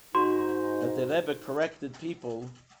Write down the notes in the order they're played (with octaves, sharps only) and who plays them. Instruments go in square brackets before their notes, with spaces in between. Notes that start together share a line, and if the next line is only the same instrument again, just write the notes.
[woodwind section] G#2 D#4 [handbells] F#4 [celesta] C6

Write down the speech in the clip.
that the Rebbe corrected people